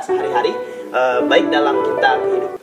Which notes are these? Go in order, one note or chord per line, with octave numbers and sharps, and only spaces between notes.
F#4
A4
B4
A4
D4
E4
D4
E4
G4
B4
A4
B4
D5
A4
G4
F#4